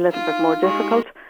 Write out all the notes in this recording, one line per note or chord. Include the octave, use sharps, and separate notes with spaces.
D#4 F4
G#3 G4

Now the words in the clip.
little bit more difficult.